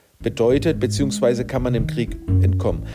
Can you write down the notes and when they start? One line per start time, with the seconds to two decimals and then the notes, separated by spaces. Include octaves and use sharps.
0.20 C#2
0.50 G#1
0.71 G#2
0.98 G#3
1.38 A#1
1.58 C3
1.78 D#3
2.07 E4
2.28 F#2
2.69 A1